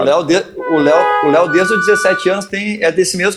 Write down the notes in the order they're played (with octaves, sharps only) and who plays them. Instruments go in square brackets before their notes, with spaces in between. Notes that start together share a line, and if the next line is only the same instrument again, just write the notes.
[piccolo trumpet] B4
[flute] G#4
[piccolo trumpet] D6 [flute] F#6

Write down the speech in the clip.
O Léo, de, o Léo, o Léo desde os 17 anos tem, é desse mesmo